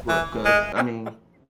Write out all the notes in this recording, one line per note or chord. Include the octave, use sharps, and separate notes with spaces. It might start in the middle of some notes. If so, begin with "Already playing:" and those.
E3
G#3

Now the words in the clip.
whooped. Because I mean,